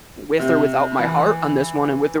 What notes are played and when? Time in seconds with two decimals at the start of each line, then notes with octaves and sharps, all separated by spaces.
0.39 C3
0.99 E3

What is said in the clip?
with or without my heart on this one and with or